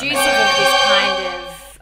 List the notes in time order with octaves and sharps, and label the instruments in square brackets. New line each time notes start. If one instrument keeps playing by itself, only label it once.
[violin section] C4 C#5 G5 G#5 D6 G6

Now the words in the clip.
inducive remember. of yeah. this kind of